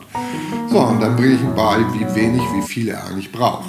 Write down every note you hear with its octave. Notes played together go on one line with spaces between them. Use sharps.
B3 A#5
D#3
A#3
A#2
A#3
B2
E3
F#2
D#4 B5
B2
F#3
E2
A#3 B5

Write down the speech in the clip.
Mhm. So, und dann bringe ich ihm bei, wie wenig, wie viel er eigentlich braucht.